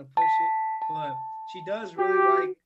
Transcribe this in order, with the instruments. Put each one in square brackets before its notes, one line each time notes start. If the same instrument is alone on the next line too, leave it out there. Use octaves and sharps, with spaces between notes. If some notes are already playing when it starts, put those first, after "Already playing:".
[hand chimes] A5 B6
A5
[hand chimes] F#4 [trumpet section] G4